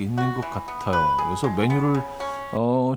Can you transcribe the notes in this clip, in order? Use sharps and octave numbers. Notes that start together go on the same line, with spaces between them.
F#4
E3
B3
B4
G#4
G#3
B3
C#3
C#4